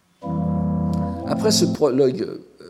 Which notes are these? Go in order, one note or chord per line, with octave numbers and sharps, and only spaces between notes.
F2 E3 G3 A#3 E4
A2 F3 A3 C4